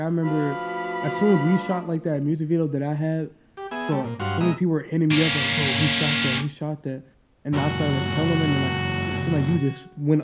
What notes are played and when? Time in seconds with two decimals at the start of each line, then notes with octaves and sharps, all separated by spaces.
0.23 F3 A3 D4 F#4 B4 F5 B5
3.57 G4
3.71 B3 G#4 E5 G#5
3.92 G3 A3
4.03 A#2
4.20 G2 F#3 F#4 F5 C6 C#6
4.40 B2 G#3 D#5 E5 A#5
5.11 A#3 C#4
7.53 C#2 F#2 F#4